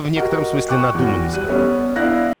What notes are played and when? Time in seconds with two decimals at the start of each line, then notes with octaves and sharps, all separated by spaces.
0.16 F#4 G4 A#4 D#5
0.69 G5 C#6 D6 F#6
0.94 E2 F#4
1.32 G3 F#6 D#7
1.48 G3 B3 C#4 A4
1.96 B3 D4 E4 F5 F#6 A#6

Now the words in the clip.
в некотором смысле надуманный скандал.